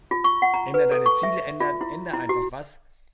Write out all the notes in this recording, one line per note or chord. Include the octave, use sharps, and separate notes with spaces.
F4
C#6
F#5
A#5
B4
A4
C#6
E5
F4
E4
E4
F#4